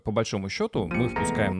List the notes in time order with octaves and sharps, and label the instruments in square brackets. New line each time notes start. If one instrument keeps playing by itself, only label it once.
[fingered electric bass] A#1
[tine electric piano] F3 G4 [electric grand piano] C#7 D#7
[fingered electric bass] F1 E2 [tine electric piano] G#3 A3 B3 [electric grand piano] A#5